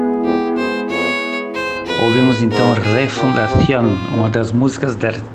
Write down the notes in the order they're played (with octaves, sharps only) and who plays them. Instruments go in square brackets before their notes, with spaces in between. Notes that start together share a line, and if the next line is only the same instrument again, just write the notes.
[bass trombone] F2 [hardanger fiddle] G4
[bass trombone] F#2 [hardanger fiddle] C5
[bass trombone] F2 [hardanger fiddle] C#5
[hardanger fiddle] C5
[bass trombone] F2 [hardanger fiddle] B4
[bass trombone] F#2
[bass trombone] G#2 [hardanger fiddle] A#4
[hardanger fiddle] G#4
[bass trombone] A#2 [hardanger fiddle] G4
[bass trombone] C3
[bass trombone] C3 [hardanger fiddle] F4
[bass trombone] A#2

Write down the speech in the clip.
Ouvimos então Refundación, uma das músicas da